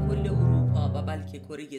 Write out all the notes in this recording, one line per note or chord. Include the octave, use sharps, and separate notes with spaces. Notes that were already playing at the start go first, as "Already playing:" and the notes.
Already playing: D2 C3 G3
E2 B2
F#2